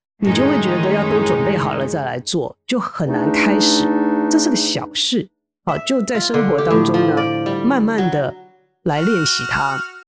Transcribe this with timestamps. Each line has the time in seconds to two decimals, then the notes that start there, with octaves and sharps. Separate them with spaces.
0.22 F#2 A2 D#3 G#3 C#4 D#4
3.07 E2 A3 D4 D#4
5.69 E5
6.15 F4
6.34 D3
6.58 G4
6.71 A2
6.94 F3
7.17 D5
7.46 G3
7.98 F#3
8.97 F#4 F6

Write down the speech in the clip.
你就会觉得要都准备好了再来做，就很难开始。这是个小事，好，就在生活当中呢，慢慢的来练习它。